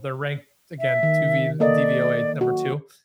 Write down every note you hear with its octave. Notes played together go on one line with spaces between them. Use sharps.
E5
D#3
A#3 A4 D5 D#5
F#4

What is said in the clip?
They're ranked again 2V and DVOA number two.